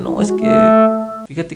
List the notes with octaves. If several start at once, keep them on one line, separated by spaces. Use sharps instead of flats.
E4
G#3
F#4
A3